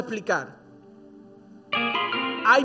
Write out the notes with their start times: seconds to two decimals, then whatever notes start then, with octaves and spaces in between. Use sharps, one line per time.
1.73 A#3 G#4 D5
1.94 F4 G#4 B5 C6
2.12 C4 D4 F4 A#4 F6
2.38 E4